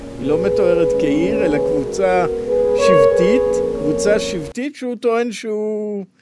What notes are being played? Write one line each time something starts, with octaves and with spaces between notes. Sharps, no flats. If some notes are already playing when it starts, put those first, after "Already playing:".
Already playing: A#2 G#3 C#4
G#4 B4
D#2 C#3 G#3 C#4
G#4 B4
G#4 B4
F#4 A#4
C#3 G#3 B3
G#4 B4
A#4 C#5
G#4 B4
F2 F3 A#3 C#4
A#4 C#5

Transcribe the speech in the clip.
היא לא מתוארת כעיר, אלא קבוצה שבטית, קבוצה שבטית שהוא טוען שהוא